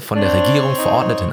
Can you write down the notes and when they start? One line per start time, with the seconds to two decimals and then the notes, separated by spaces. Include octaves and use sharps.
0.15 C4 D4 C#5
0.78 D#4